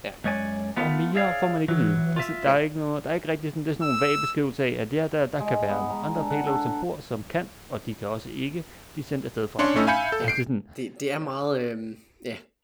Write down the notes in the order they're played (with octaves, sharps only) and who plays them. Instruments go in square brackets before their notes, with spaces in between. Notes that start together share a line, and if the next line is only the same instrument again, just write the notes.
[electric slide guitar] F#2 G#3 C#5 D5 G#5
A3 B3 F4
E4 G#4 C#5 D5 F5
E3 F#3
F4 E5
[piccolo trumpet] E6
[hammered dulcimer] G#3
B3
A#5
D3
F#5
A4
[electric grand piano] C#4 D4 C#5 C6 C#7
A2 A3 C#4 D#4 E6
E5 F5 G#5 B5 G6 C#7
A4
C7 D7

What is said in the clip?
Ja. Og mere får man ikke at vide. Altså, der, er ikke noget, der er ikke rigtig sådan, det er sådan nogle vage beskrivelser af, at ja, der, der kan være nogle andre payloads som bor, som kan, og de kan også ikke blive sendt afsted fra den. Ja, altså, det, er sådan, det, det er meget, øh, ja,